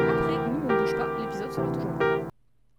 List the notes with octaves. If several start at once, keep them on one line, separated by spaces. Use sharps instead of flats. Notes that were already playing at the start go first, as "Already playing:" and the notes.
Already playing: D2 C3 E3 G4 A#4
G4 A#4
D2 C3 E3
G4 A#4